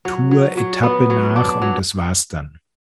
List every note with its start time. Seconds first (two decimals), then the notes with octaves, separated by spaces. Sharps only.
0.05 F#3
0.31 F#3
0.57 F#3
0.83 B3
1.10 F#3
1.36 D4
1.62 F#3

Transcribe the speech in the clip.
Tour-Etappe nach und das war's dann.